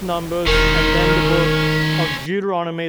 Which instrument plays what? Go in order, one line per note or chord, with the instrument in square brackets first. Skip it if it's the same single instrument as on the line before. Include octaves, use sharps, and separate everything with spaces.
[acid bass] E1 [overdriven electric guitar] D#3 [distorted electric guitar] C#4 C5 [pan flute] A#4